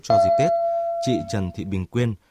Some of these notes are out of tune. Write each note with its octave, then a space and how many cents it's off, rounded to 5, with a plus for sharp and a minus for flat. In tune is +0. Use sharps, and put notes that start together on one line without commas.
E5 +45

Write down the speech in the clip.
cho dịp Tết, chị Trần Thị Bình Quyên,